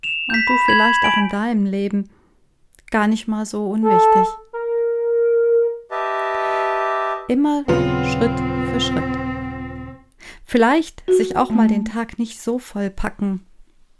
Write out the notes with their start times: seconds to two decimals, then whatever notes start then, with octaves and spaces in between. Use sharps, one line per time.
0.03 E7 F7
0.30 G6 B6
0.47 B5
0.68 G#6 F#7
1.04 G#5 D7 F#7
3.84 A4
4.53 A#4
5.91 G4 B4 D#5 E5 A5
7.68 D#1 C#3 F#3 B3 C4 F4
11.08 F#4
11.50 A3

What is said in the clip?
und du vielleicht auch in deinem Leben gar nicht mal so unwichtig. Immer Schritt für Schritt. Vielleicht sich auch mal den Tag nicht so voll packen,